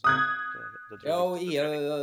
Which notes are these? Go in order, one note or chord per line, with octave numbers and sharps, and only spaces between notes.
D#6 F#6 G#6